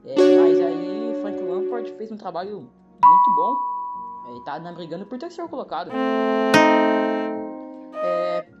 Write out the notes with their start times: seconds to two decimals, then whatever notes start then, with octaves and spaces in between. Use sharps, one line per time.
0.16 D4 F#4 C#5
3.03 B5 C#6
5.92 A3 C4
6.54 D#4
7.95 D#5